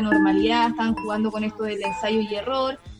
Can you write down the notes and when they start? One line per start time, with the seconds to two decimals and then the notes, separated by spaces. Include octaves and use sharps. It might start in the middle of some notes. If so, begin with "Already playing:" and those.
0.12 D#4
0.97 B5
1.84 A5